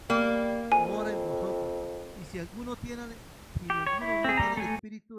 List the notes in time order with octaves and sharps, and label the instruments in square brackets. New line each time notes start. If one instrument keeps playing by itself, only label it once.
[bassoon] G3 [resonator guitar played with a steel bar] A#3
[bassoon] F2 [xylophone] G#5
[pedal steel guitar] G4
C#5
E4
C4 G#4
G3 A#5
A3 G#5